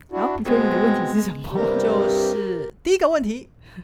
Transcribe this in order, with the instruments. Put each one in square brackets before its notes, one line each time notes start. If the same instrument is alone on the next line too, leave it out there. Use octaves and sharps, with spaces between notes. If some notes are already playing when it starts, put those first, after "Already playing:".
[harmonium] D4 E4 F#4
[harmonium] B2 C4 [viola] G#3 B3
[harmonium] G2 C3 G3 [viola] G4 A#4